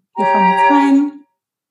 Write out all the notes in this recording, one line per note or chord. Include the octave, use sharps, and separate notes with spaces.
G4 C#5 G5 A#5